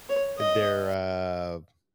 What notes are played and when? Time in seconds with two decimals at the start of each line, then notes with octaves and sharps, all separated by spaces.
0.09 C#5
0.38 D#5